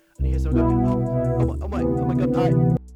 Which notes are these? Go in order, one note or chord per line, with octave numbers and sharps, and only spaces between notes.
C2
B2 B3 E4
C2
B2 B3 E4
D2
C3 E3 B3
D2
C3 E3 B3